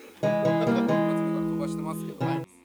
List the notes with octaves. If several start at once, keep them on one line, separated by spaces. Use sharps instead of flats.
E3 G#3
E3 G#3
G3 A#3
E3 G#3
C#3 E3